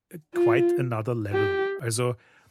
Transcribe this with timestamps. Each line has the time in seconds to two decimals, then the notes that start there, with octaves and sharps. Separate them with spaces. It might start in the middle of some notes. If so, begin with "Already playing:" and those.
0.35 F4
1.33 G4